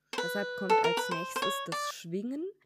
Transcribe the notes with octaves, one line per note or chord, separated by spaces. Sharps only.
C5
B4
A4
A#4
B4
C5
C5
C#5
D5